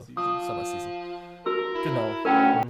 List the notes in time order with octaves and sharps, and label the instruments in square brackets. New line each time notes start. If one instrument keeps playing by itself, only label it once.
[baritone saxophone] F3 [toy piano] D#6
[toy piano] F#4 E6 [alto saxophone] A#4
[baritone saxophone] E4
[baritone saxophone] D2 [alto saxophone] C#4 [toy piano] A#4 F#5 G5